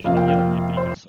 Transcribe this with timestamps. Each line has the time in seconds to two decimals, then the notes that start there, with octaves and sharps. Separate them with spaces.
0.04 F2 C3 A#3 F5
0.17 G5
0.28 F5
0.77 C5